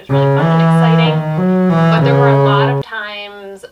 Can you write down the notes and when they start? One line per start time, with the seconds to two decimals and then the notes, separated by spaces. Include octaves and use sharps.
0.10 C#3
0.42 E3
1.06 D#3
1.37 F#3
1.70 E3
2.01 C#3